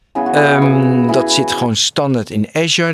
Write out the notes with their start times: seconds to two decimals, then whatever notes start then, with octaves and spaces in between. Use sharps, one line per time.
0.15 C#3 E3 B3 G#4
0.26 F#4
0.37 E4 G#4
0.62 F#4 B4
1.09 E4 G#4